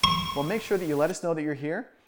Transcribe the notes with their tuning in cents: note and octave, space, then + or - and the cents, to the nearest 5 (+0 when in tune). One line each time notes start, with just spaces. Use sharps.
C#6 -35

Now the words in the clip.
Well, make sure that you let us know that you're here.